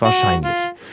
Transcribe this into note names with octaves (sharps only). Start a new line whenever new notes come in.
F#4
F4